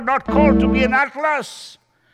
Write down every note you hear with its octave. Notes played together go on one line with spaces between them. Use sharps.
C2 A3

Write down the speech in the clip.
not called to be an atlas.